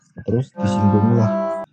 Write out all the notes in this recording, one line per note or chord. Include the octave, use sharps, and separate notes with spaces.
F3 G3
G2 E4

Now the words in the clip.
Terus disinggung lah